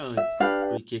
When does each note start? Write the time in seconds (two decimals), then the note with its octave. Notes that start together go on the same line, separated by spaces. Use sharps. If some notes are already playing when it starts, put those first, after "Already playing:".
0.17 E5
0.40 D4 G4 B4 F5